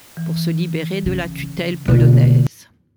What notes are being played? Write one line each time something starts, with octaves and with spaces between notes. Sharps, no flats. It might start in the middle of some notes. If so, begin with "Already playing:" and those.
E3
C#3
B2 D3 A#3 F4